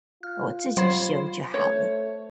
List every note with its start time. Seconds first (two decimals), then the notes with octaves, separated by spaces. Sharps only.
0.23 F4 F6
0.77 F#3 C5 B5 G#6
1.54 A3 C#5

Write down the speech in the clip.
我自己修就好了。